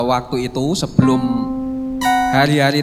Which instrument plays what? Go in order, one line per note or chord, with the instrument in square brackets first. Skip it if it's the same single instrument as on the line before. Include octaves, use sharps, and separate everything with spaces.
[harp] C4
[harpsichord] F#5 A#5 B5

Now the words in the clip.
waktu itu sebelum hari-hari